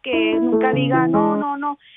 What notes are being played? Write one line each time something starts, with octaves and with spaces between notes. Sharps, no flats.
E4
E4
A3
C#3
E3
G#3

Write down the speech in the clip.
Que nunca diga, no, no, no,